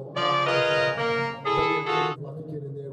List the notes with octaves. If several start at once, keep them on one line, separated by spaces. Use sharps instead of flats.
F3 D5
F4 G#4 A#4 B4 D#5
A#3 A#4
E4 G#4 A4
F4 F#4 G#4 A4